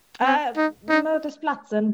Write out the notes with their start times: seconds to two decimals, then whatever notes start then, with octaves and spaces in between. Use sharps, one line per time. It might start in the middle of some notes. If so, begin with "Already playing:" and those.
0.24 C4
0.57 D#4
0.89 D#4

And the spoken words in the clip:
äh, mötesplatsen